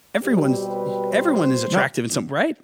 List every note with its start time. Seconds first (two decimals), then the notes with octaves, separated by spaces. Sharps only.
0.21 B2 G3 C4 G4
0.67 B4
1.12 C5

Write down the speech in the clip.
everyone's, everyone is attractive no, in some, right?